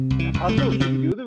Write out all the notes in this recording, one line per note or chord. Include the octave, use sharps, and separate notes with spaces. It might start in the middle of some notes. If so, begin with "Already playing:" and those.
Already playing: C3
C2
E3
C2
A3
C3
G3
A3
C3 C4